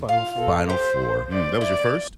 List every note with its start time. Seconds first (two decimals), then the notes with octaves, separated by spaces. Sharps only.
0.09 F4 F5
0.39 A4
0.69 G4 C5
1.32 D5
1.61 E4 D5